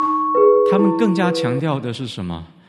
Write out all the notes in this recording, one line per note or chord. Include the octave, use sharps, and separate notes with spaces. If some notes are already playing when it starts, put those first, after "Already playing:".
Already playing: D#4 C#6
G#4 B4
E4
B4